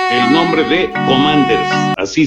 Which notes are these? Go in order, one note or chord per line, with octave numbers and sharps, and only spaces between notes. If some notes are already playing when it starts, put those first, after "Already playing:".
Already playing: F#4
G#3 C#4 E4
D3 G3 A#3 D4 F#4
D3 G3 A#3 D4